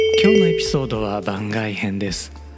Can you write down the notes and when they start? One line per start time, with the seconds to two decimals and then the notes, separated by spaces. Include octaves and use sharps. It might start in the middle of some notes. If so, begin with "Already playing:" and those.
Already playing: A4
0.14 A4
0.24 G4
0.35 A4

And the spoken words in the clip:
今日のエピソードは番外編です。